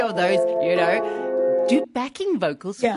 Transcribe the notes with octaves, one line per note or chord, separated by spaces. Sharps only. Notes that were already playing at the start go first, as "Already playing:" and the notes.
Already playing: A3
F3
A3
A3
F4 F#4
G#3
C4
F4
G#3